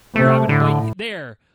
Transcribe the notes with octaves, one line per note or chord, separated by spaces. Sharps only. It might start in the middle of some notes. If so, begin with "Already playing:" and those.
C3 A3
A2 D3